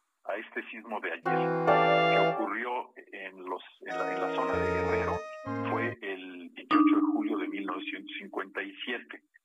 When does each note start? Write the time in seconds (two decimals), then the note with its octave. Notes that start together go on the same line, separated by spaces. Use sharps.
1.25 E3 C4 F#4 F5
1.67 C#4 G4 A4 D5 F5
3.89 E3 C#4 A#4 D#5 F#5
4.53 F2 F3 A4 G#5
5.46 A2 A#3 C#4 C5 C6
6.71 D4 D#4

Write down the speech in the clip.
a este sismo de ayer, que ocurrió en, los, en, la, en la zona de Guerrero fue el 28 de julio de 1957,